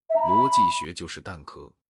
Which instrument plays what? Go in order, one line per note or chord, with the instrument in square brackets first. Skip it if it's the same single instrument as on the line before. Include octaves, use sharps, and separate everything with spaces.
[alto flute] E5
A#5
B5